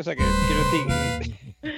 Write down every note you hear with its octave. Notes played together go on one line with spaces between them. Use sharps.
D1 G3 B4 C5
D#2 B4 F5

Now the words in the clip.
O sea, que quiero decir,